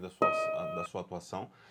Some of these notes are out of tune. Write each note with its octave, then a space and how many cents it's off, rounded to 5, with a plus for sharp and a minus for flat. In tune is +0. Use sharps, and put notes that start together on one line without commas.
D#5 +25